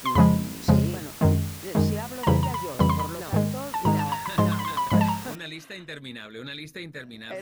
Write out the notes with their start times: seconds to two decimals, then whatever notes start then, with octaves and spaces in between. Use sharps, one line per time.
0.06 C6
0.15 F2 C#3 F3 G#3 B5
0.68 F2 C#3 F3 G#3
1.21 F#2 D#3 G#3
1.75 F#2 D#3 G#3
2.23 A#5
2.27 F2 C#3 E3 G3 B5
2.43 A#5
2.54 B5
2.79 F2 C#3 E3 G3 B5
2.89 C6
2.99 B5
3.33 G#2 D#3 G#3
3.74 A5
3.85 G#2 D#3 G#3 A#5
3.99 A5
4.12 A#5
4.26 B5
4.38 G#2 F3 G#3 C6
4.52 C6
4.59 B5
4.65 C6
4.77 B5
4.90 G#2 F3 G#3 B5
5.01 A5
5.09 A#5